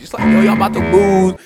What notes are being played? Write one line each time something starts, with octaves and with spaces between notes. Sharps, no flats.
D2
E2